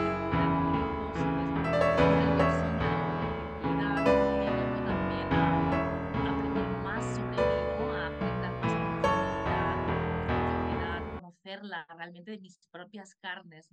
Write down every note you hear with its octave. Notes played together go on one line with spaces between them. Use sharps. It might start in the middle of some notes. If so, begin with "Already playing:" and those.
Already playing: F#1 E4 G#4
E2 C#3 E3
D2
C#3 E3
E1
E5
D5
C#5 E5
E2 C#3 E3 B4 D5
E1 C#5 E5
E2 D3
D2
C#3 E3
E5
C#2 B4 D5
B2
F#1
E2 C#3 E3
E1 C#5 E5
D2 C#3
B1
B2
D2 B4 D5
D3
B1
A2 E3
F#1 A4 C#5
E2 B2
E1
E2 B2
D2